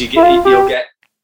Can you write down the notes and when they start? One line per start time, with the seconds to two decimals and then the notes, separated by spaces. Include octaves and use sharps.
0.16 E4
0.23 F4
0.45 G4